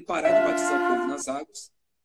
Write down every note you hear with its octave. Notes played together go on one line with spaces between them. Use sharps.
D4 F4 E5